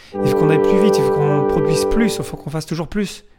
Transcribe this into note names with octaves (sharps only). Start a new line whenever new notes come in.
G2 D4 G4 A4 B4